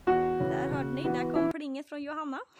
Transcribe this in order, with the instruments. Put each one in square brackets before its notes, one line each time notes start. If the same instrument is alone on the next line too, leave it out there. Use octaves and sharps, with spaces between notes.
[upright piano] E2 [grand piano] F#4
[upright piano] C#3 E3 C#4
C#3
E3 B3 F#4
[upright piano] E3 [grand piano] E4